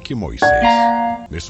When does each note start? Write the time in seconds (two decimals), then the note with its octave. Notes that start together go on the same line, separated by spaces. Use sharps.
0.42 D5 F#5 G#6
0.62 A#3 F5 A#5